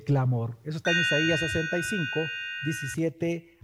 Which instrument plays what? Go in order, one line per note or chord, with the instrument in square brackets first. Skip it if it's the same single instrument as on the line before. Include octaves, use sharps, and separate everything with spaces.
[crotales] F#6 G6 A#6 D#7 F7